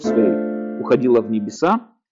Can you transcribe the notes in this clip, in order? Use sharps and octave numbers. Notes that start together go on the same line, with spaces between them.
A3 D4 F4 C5 E5